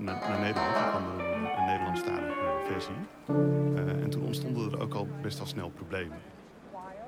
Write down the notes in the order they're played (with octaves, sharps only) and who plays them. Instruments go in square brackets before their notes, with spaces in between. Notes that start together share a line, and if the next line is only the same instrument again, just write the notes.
[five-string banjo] B3
G#3 G#4
B3
F#3 A3 B3 C4 E4
E3 G#3 A3 C#4 D5
[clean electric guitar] D5
A3
F#5
G#5
F3
F4
D4
C#5
G4
D3
[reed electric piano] C#3 F3 D4 A4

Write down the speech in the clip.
naar, naar, Nederland. Toen kwam er een, een Nederlandstalige versie. en toen ontstonden er ook al best wel snel problemen.